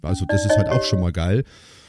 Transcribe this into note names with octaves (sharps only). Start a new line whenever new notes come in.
C#4
D#4 D5
D#4 C#5 D#5
G4 C#5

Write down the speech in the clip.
Also das ist halt auch schon mal geil.